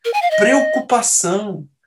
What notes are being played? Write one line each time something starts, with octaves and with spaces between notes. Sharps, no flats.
A#4
G#5
F5
D#5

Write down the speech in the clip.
preocupação